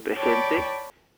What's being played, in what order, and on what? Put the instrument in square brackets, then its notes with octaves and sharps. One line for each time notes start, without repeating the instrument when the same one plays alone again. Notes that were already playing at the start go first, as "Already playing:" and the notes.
[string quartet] C#5 D5 G5 A5 B5 C#6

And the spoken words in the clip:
presente,